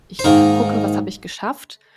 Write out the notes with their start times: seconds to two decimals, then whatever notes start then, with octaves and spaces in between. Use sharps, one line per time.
0.19 C5
0.24 G#2 D#3 A#3 D#4 A#4